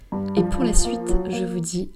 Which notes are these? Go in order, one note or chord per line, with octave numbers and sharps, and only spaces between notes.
G2
F3
F3
A#3
F#3
A#3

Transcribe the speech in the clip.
Et pour la suite, je vous dis